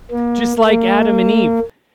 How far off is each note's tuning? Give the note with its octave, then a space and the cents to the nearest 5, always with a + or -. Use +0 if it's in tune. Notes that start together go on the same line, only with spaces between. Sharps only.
A#3 +35
A#3 -30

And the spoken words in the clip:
Just like Adam and Eve,